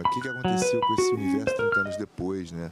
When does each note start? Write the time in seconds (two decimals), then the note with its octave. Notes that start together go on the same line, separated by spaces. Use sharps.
0.05 B5
0.22 F#6
0.45 F#3
0.62 B4
0.82 B5
0.98 F#4
1.17 C#4
1.47 C5
1.59 A#4
1.72 F6
1.86 D#5